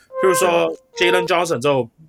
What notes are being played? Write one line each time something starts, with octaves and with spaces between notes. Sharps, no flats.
C5
A#4